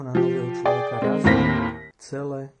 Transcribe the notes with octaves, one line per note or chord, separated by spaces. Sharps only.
F3 G4
G#4 D5 G5
G#3 C4
D#2 A2 A#3 C4 A#6 B6